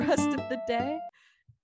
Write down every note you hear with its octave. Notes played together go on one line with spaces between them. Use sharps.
D4
D4
E5
F5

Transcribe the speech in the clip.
rest of the day.